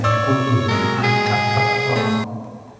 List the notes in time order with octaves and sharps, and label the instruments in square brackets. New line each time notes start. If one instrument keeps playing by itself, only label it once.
[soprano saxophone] C#5 [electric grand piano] D5 E6
[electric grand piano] F#3 G#3 [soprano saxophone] A#4
[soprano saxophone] G#4
[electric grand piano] A3